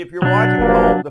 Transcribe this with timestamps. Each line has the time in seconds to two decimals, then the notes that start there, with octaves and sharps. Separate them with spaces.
0.22 B2 F#3 D4
0.59 E1 G2 F3 A#3